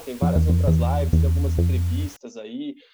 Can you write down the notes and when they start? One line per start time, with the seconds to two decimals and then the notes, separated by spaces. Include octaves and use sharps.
0.22 F2
0.36 E2
0.49 F2
0.67 E2
1.13 E2
1.58 F2